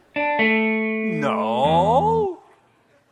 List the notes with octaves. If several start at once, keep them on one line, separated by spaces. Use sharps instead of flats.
D4
A3
E2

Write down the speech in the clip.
No.